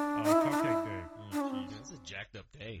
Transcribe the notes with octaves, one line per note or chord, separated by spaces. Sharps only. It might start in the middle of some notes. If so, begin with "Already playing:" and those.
Already playing: D4
D#4
E4
D#4
D4
E4
D4
C#4
C4